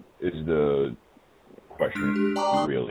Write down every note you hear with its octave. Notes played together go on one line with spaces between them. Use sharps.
B6
G#3 D4 F6 D7
G4
D5 G5 A5 A#5 C#6 D6
D4 C6 C#6 D#6 G7